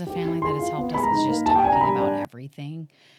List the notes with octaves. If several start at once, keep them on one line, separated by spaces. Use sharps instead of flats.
G4
E4
G#4 C6
F4
B3
G#3 B5
A#5
D#4
A#3
G4 A5
G5
D4 G#5
A#5
G3 B5
D4